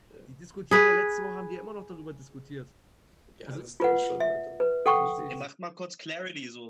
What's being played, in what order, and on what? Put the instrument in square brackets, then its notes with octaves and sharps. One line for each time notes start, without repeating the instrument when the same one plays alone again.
[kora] G#4 B4
[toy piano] F4 B4 F#5
E5
B4
A4 F#5 G5 C#6